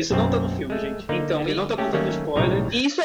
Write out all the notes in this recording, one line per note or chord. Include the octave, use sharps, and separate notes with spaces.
B1 F#2 C4
G#3 A3
D3 A#3 D#4
A3 C#4 G4
D#3 F#3 A3 A#3 C#4
B1 A2 C#3 G3 D#4 A#5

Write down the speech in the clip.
Isso não tá no filme, gente. Então, Ele e, não tá contando spoiler. e isso é.